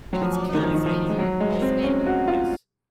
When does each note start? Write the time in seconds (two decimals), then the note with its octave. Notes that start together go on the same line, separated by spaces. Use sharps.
0.13 F#3
0.22 F3
0.55 D#3
0.64 F3
0.74 D#3
0.86 F3
1.09 G#3
1.18 F#3
1.40 G#3
1.62 C4
1.84 C#4
2.06 F#4
2.27 F4